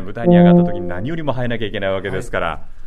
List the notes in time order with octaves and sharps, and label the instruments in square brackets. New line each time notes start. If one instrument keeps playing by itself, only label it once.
[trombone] F3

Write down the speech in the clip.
舞台に上がった時に何よりも生えなきゃいけないわけですから、